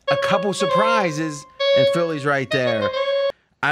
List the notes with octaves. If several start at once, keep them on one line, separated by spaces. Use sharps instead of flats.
C#5
C#5
C#5
C5
C#5
D#5
C#5
C5
C5
C#5